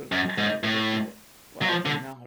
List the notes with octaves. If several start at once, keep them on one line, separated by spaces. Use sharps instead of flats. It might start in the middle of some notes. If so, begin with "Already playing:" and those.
F#2
G#2
A2
F#3
F3
D3